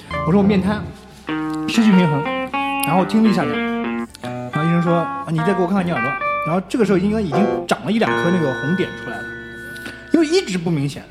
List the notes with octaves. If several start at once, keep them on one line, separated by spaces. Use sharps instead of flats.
E2 C#3 D5 C6
G2 F3
D#3
A2
A#4
C4
C#4
G2
A#2
D3
A#3
A#2
B2
G4
C#4
A#3
F2
G4
D5
E2
B2 F3 B3 F4 G4
A#2 F#6 A6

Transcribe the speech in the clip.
我说我面瘫，失去平衡，然后听力下降。然后医生说啊，你再给我看看你耳朵。然后这个时候应该已经长了一两颗那个红点出来了，因为一直不明显。